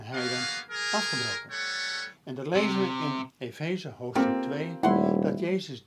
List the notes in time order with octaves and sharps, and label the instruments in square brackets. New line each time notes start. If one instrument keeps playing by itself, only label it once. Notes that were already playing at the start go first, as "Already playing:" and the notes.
[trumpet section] A#3 B3 F#4 G#4 F5
G#4 A#4
G3 A3 A4 C#5 F#5
[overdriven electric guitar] C3
[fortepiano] A#3 C4 [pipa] F4 G4 A4
[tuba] D#1 [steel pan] G3 A3 E4 [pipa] F#5 C6